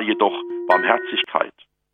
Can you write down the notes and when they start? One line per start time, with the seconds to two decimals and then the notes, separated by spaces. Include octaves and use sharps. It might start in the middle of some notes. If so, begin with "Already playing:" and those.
0.08 F4
0.30 F4
0.50 F4
0.71 F#4 F#6 A#6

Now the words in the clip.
jedoch Barmherzigkeit.